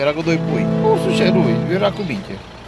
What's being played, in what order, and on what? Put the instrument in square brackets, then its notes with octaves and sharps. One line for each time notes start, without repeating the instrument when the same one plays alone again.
[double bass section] C3 E3 A3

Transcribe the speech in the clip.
Era cu doi pui. O sușe lui, era cu minche